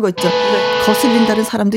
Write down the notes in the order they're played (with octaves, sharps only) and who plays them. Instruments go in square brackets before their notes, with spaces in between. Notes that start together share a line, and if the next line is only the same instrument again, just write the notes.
[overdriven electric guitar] A3 G#4 [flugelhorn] B4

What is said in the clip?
거 있죠. 네. 거슬린다는 사람도